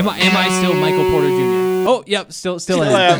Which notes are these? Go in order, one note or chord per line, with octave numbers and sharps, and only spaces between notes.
F#3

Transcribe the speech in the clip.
Am I am I still Michael Porter Jr.? Oh, yep, still still, Still am.